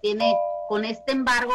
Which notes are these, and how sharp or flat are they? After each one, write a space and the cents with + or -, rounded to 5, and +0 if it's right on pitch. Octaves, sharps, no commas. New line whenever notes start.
D5 +30 F5 -25 B5 +0